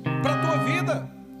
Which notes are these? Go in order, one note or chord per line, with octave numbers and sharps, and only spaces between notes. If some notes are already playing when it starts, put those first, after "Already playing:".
C3 D#3
C#3 D#5 F#5 G#5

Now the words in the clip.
para a tua vida.